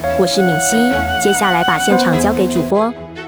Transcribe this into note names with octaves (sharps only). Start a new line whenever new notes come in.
C#5 F5
F#5
B3 C5